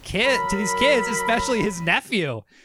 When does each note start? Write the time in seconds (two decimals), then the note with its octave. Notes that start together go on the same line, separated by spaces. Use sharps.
0.24 F#3 A#4 B5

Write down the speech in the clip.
kid, to these kids, especially his nephew.